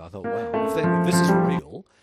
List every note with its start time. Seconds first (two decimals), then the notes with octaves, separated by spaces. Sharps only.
0.24 A#3
0.54 A3
0.84 F3
1.13 F3
1.28 G3
1.43 F3